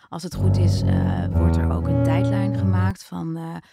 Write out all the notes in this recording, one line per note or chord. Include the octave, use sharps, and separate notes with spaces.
G1 F#2
F#1
E2
A#2 C#4
G2